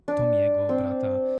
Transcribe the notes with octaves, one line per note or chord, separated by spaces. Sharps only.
D4
C4